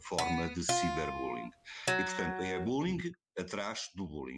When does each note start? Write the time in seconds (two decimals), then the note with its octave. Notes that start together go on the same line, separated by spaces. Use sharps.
0.18 B3
0.69 F4
1.88 F#3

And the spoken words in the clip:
forma de ciberbullying. E, portanto, é bullying atrás do bullying.